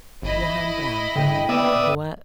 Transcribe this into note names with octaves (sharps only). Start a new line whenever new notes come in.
G#1 E4 D#5 B5
D3 G5
B3 B4 D5 E5 D#6